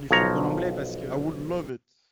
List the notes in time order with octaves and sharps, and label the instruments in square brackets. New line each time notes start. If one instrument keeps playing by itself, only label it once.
[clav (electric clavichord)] B1 F3 C#5 A#5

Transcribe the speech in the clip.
du football anglais parce que. I would love it.